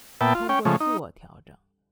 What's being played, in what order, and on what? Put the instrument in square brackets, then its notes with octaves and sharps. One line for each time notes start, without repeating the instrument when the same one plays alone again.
[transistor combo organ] A#2 B3 E5 G5 A5
F4
C#4 G5
C#3 F3 G#3 A3
D#4